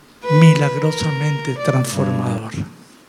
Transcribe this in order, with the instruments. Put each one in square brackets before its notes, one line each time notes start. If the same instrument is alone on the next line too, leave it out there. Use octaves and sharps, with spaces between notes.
[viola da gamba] B4
A#4
D5
G2